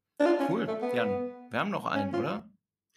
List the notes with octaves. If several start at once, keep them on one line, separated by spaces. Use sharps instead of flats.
D4
F4
C#4
A3
B3
C#4
F4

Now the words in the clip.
Cool, Jan. Wir haben noch einen, oder?